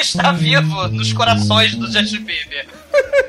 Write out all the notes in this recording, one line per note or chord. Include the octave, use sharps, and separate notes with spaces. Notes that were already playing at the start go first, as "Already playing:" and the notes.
F3
D#3
A2
G#2
A#2
A2
G#2
A2